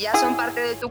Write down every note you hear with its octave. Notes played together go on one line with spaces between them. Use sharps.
E4 G#4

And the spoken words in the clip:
ya son parte de tu